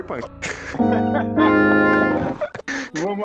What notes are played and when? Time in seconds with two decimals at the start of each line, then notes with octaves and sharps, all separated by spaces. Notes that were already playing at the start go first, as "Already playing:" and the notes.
0.79 G#2 A#3 F#5
1.37 D#2 G#3 C4 D#4 F4